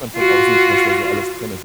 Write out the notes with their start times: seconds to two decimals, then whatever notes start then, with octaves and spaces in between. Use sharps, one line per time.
0.17 F4 F#4